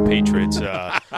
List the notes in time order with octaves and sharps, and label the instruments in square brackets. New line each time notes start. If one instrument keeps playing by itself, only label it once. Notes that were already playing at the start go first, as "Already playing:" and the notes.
Already playing: [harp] D#2 D#3 [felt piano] G#3 D#4 G#4